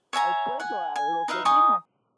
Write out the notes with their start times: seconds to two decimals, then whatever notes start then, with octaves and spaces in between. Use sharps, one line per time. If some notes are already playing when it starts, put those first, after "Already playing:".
0.13 C#5 E5 G#5 A#5
0.60 F#5 G#5
0.96 G#5
1.28 D#4 B4 E5 F5
1.45 D#4 G#5 C#6 D#6